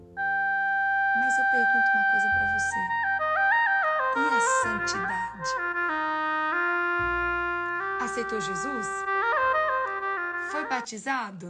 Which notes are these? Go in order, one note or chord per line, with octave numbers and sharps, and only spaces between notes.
G5
A#5
A#5
G5
D#5
G5
A#5
G5
D#5
C5
A#4
A#4
C5
F4
F4
G4
G5
A#5
C5
F4
F4
D#4
F4
G4
G4
A#4
D#5
C5
D#5
C5
G4
G4
F4
F4
G4
A#4